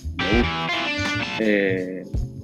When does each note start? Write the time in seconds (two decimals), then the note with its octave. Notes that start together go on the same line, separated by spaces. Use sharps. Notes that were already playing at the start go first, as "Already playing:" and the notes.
0.21 D3 G4
0.43 E2 E3
0.69 E3 F4
0.85 D4
1.20 A#2 A5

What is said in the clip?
me gusta. Eh,